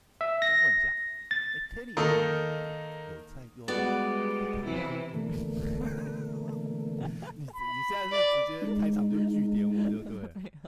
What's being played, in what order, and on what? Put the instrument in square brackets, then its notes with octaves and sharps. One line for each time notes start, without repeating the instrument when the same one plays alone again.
[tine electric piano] E5
A#6
A6
[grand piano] D#3 A#3 D#4 A4
[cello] G3 [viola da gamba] G#3 [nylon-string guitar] B3 F#4 [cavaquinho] D5
[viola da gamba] C3 E3 [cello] E4
[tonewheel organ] B2 D3 E3 A3 A#3
[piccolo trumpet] B5
[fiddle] D5
[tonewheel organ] G#3 D#4